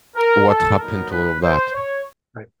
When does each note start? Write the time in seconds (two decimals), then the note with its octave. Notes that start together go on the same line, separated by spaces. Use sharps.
0.16 A#4
0.48 A4
0.79 A#2 F#3 B3 D#4 A#4
1.11 B4
1.42 C5
1.74 C#5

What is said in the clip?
what happened to all of that? Right.